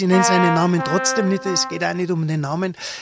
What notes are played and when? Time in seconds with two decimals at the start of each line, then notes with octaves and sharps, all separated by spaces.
0.12 A#3
0.78 C4
1.45 C4